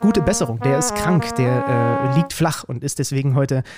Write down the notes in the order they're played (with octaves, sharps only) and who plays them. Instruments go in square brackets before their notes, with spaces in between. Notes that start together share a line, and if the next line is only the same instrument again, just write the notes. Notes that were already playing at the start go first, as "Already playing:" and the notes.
Already playing: [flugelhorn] A#3
B3
G#3
A#3
C#4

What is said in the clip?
Gute Besserung. Der ist krank, der äh, liegt flach und ist deswegen heute